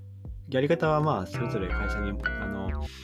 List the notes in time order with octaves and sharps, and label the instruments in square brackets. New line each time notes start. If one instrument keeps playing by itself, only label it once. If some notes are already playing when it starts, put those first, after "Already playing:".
[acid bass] C3 [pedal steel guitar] E3
[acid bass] A#1 [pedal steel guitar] C5 F#5 F6
[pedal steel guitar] A#3 E5 F#6
[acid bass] D2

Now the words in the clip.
やり方はまあ、それぞれ会社に、あの、